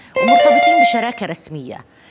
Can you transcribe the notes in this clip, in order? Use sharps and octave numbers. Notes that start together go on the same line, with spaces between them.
C5
F5
D5
F5
F5